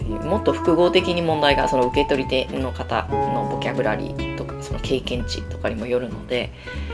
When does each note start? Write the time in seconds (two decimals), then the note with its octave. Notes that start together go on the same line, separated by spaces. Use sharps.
0.07 E4
1.33 A5
3.08 C#3 G#4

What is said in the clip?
もっと複合的に問題がその受け取り手の方のボキャブラリーとかその経験値とかにもよるので